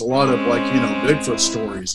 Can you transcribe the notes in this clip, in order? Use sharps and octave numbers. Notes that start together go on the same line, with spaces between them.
G#3 C4 C#4
E4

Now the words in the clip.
a lot of like you know Bigfoot stories.